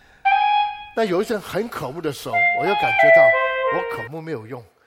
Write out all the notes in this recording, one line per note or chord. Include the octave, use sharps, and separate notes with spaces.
G5
G#5
F5
G#5
G5
E5
C5
A#4